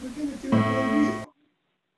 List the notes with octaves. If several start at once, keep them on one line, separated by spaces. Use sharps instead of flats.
A2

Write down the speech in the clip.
pequeño tiene prohibido.